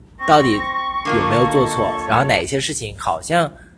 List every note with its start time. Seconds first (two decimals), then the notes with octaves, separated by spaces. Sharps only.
0.19 C4 C#6 A#6
1.05 D3 A#3 F4 A4 D#5
1.92 C#5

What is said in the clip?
到底有没有做错，然后哪些事情好像